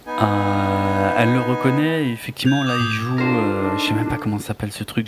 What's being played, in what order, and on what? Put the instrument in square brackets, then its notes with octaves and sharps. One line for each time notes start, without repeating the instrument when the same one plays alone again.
[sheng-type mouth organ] B3 D#4 G#5
[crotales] G6 G#6 F7
D6 D#6
[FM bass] A2
[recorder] D4 [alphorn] F4 [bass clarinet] A4 [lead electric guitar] A#4 C5
[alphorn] D#4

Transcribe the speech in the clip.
Euh, elle le reconnaît, et effectivement, là, il joue. euh, je sais même pas comment s'appelle ce truc.